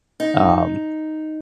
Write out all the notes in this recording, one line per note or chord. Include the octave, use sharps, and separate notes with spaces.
D#4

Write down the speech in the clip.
Um,